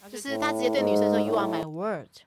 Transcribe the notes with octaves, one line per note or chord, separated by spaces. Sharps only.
A2
G#2
A2